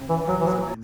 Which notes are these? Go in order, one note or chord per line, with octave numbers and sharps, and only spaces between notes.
E3
F#3
E3
F#3